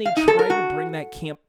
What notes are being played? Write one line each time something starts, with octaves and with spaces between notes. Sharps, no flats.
F5
D#4
A4
A#4
F#4